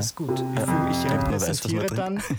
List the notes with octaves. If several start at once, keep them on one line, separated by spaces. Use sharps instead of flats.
C3
F2
C#3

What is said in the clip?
ist gut. Ich, Ja, fühl, ich man weiß, repräsentiere dann